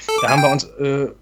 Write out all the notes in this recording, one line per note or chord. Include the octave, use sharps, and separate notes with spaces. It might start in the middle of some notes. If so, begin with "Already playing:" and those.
A4
D6
G#5
G5